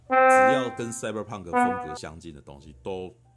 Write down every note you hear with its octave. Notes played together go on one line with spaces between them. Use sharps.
C4
B3